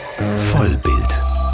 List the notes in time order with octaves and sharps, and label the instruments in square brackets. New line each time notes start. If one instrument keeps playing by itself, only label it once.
[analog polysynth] G#2